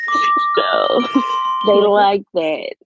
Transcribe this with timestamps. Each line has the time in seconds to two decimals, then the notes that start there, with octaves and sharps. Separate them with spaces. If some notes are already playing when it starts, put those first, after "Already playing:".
Already playing: A#6
0.08 D6
0.24 D6
0.39 D6
0.55 F6
0.70 F6
0.84 G7
1.00 D7
1.15 C6
1.30 C6
1.45 C6
1.61 G7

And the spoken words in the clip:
so they like that.